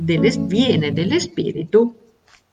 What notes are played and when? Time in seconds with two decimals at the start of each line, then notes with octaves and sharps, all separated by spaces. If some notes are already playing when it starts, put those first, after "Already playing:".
Already playing: F#2
0.17 E3 A3 C#4
0.64 A2